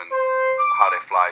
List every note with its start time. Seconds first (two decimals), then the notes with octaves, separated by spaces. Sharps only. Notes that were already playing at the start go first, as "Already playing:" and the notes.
0.11 C5
0.58 D6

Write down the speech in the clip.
and how they fly